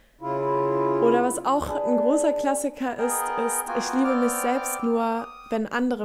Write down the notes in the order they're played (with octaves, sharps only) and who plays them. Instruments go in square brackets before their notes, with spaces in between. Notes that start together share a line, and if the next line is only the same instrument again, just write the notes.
[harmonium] C#3 E4 F4
[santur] D4 G#4 B4
[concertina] B3 G#4 A#4 D#5 G5
A#3 B3 F4 F#4 G5 G#5
B3 C4 D5 G5 D6 F6
D#6